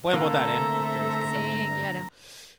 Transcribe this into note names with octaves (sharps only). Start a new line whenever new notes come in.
D3 A3 A#3 C4 A4 E5 A#5